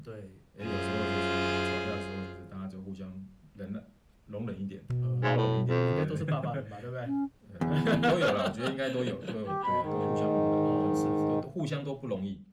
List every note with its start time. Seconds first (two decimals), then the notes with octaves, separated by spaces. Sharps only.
0.62 F#2 F4 G#4 C5
4.90 B2
5.23 G#2
5.37 A2
5.69 F2
7.06 C#4
7.61 E2
9.47 G4
9.64 B2 B5
9.82 G#2 D#3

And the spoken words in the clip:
对，哎，有时候就是吵架的时候，就是大家就互相忍耐、容忍一点，包容一点。应该都是爸爸们吧，对不对？呃，都有了，我觉得应该都有，都有，对啊，都互相容忍，互相容忍，都都互相都不容易。